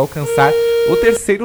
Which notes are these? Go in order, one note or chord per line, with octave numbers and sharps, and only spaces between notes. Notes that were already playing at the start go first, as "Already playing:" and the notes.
A#4